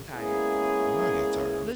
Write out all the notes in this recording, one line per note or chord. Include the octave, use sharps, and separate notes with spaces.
G#3 A#3 B3 C#4 E4 G#4